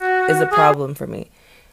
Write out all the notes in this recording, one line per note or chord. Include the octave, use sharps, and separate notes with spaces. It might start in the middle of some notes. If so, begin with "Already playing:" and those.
Already playing: F#4
G#4